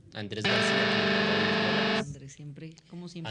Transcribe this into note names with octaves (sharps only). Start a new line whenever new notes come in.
G3 A3